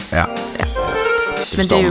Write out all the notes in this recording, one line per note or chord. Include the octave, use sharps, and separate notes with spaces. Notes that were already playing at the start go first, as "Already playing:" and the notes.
F2 C3 G3 A#3
F2 D3 G3 C5
A#4
A4
A#4
D3 G3